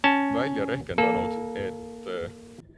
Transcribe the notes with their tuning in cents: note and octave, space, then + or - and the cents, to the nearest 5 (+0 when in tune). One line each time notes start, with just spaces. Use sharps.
C#4 +0 A5 +0
A#3 +0 A4 -25